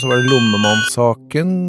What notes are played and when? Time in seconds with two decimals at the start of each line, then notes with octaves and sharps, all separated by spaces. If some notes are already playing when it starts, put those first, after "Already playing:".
Already playing: F7
0.11 G6
0.28 C#6 G7
0.47 C#6
0.63 F#6 F#7